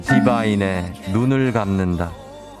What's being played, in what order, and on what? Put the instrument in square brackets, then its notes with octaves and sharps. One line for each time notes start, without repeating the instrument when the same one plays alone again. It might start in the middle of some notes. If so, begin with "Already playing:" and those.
[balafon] G#3 A3 C#4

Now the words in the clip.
디바인의 눈을 감는다.